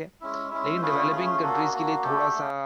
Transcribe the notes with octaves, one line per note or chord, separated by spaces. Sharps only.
G#3 C#4 E4
G#3 C#4 E4
C5
A3 C#4 F4 G#4 B4
A3 C#4 F4 G#4
G#4
A#3 D4 F#4 A4
A#3 D4 F#4
A3 D4 G4 A4
A3